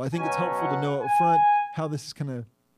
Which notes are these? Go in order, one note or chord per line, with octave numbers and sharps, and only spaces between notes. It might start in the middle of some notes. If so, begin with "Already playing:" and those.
B2 F#3 C#4 G#5
F#5
G#5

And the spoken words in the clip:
I think it's helpful to know up front how this is kind of